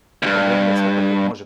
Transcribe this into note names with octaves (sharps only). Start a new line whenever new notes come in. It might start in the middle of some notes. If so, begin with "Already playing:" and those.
D2 G2